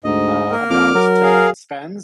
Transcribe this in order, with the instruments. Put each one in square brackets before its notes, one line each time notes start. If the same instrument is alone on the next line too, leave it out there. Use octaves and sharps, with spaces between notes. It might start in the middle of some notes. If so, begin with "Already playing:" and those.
[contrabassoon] D2 [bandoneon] G#2 D#5
[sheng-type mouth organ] A#3 A#4
[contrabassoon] F2 [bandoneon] D6 F6
[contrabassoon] F#3 [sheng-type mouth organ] A#4
[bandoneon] G#4 F5